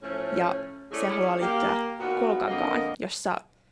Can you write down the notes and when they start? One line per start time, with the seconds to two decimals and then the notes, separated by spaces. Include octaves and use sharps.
0.02 A2 F3 A3 C#4
0.91 G#3 A3 C#4 D4 E4 D5
1.41 A#3 G4
2.00 A#2 D#3 B3 F#4
2.47 F2 D3 A#3 B3 A#4 D#5